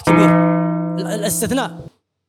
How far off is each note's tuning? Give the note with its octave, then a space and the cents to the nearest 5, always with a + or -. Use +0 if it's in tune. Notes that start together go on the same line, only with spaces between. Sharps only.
E3 +45 D#4 +0